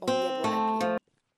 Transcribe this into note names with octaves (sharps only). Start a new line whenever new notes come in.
C4
A3
F3